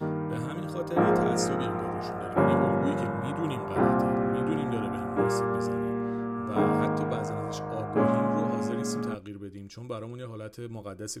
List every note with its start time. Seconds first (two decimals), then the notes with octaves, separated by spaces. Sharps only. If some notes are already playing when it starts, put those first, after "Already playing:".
Already playing: G2 D#3 A#3 D#4
0.96 A#1 G#2 F3 A#3
2.36 G1 G2 F3 A#3 C#4
3.76 C2 A#2 G3 C4 F4
5.16 A#2 G3 A#3
6.55 G#1 G#2 D#3 A#3
7.96 A#2 G#3 C#4 G#4